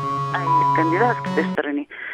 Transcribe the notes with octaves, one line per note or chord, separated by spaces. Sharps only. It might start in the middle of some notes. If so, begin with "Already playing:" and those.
Already playing: C#3 C#6
B5
F#3